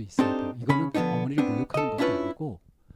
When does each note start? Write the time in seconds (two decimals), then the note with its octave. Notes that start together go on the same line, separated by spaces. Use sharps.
0.19 C4 D4 D#4 G4 A4 C5
0.69 C#3 C#4 B5
0.94 D3 F3 F#3 B3 D4 D#4
1.38 B3 C4 D4
1.74 A4 D#5
1.98 C#4 D4 E4 F4 B4 C#5